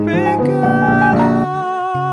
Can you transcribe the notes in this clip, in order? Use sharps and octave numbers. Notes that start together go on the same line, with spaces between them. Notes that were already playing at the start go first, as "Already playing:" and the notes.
Already playing: G#2
F3
G#5
B3
A#1 F#5
G#5
A#1
G#5
A#1
A#5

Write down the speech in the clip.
pecado.